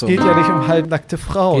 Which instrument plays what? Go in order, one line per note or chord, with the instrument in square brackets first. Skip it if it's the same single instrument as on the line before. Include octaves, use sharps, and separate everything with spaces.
[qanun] C4 D#4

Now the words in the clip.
so geht ungefähr. ja nicht um halbnackte Frauen.